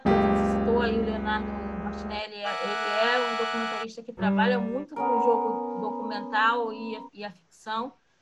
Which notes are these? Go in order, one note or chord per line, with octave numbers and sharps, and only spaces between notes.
F#1 C#2 G4
A#4 E5 F#5 G#5 D6 F#6
G3
B3 C#4 A#4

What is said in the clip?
Por exemplo, você citou aí o Leonardo Martinelli, ele é um documentarista que trabalha muito com o jogo documental e, e a ficção,